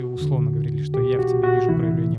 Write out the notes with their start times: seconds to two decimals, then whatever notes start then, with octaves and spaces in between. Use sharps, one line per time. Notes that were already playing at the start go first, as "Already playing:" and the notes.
Already playing: F#4
0.18 E2 D3
0.93 C2 B2 G4
1.19 F#4
1.44 F#4
1.68 D2 C3 E3 E4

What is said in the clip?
условно говорили, что я в тебе вижу проявление